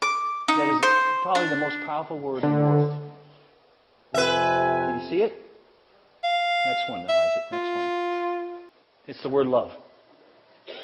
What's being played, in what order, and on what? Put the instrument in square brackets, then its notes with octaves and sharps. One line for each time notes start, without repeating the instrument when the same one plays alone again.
[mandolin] D6
D#4
C5
D4
[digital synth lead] D3
[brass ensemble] F2 C3 G#5 [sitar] B4 E5
[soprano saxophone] F5
E5
F4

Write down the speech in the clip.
that is probably the most powerful word in the world. Can you see it? Next one, Isaac. Next one. It's the word love.